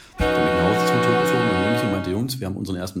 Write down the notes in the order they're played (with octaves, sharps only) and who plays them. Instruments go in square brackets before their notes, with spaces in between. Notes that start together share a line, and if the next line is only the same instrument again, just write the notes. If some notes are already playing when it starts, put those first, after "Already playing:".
[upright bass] F3 [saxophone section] C#4 D#4 [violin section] F#4 [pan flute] B4